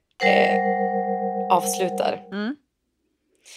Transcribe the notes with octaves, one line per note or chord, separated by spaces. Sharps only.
G3 A#4 C5 F#5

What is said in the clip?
eh, avslutar. Mm.